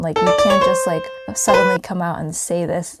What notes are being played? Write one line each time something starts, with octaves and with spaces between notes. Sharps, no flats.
A4
D5
D5
C#5
C5
C5
B4